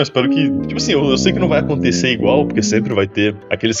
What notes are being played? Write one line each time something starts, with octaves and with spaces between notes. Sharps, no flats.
C#4
D#2
C2
F2
A#1
G#3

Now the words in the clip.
Eu espero que. Tipo assim, eu, eu sei que não vai acontecer igual, porque sempre vai ter aqueles